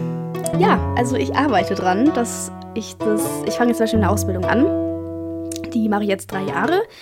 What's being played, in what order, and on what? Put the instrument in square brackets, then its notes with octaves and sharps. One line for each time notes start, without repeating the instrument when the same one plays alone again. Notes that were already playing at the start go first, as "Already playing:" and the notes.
Already playing: [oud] B2 B3 [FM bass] E3
[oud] F#4
E4
[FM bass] E3 [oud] D4
[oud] C#3 C#4 [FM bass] F#3
[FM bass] E2
F#2
B2
G2
F#2
G2
[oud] F#4
E3 E4
[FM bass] F#2 [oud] F#3 F#4
[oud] E3 E4
C#4
D3 D4
E3 E4
[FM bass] F#2
[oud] E3 E4
[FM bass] G2
[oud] D3 D4
C#3 C#4
D3